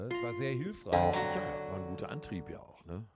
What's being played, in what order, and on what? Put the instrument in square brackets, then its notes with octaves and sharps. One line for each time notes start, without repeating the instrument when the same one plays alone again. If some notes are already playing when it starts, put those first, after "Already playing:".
[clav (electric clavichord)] F4 A#5 [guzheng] C6
[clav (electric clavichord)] F2 [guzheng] D3
[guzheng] F#3 F#4 [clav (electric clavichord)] A#5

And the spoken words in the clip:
Es war sehr hilfreich. Ja, war ein guter Antrieb ja auch, ne?